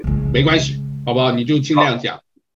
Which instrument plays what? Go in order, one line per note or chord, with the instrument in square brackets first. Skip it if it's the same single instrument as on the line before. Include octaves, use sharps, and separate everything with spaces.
[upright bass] C#3 G#3